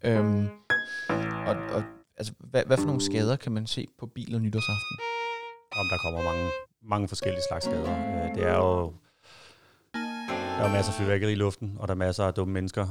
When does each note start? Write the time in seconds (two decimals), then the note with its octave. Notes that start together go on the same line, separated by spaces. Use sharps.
0.15 G#3
0.70 G#6
1.10 A1
2.77 G2
4.59 D#6
4.99 A#4
5.73 D#6
6.17 C5
7.22 C#5
7.63 F#3 A#3 C#4
7.84 G#3 A3 C4 F5
8.36 G#4
8.64 A3
9.94 A#3 D#4 G#5 A5
10.28 F#2 C4 D4 A4
10.64 A3 G5